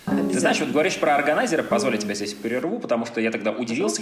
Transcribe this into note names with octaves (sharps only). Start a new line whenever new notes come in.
G3 G#3 C#4
G#3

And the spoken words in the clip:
Ты знаешь, вот говоришь про органайзеры, позволь тебя здесь перерву, потому что я тогда удивился,